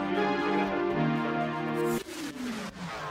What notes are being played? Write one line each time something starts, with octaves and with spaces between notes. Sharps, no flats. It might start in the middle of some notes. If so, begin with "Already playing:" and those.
Already playing: G3 D4 F4
G#4 G#5
D#3 A#3 F4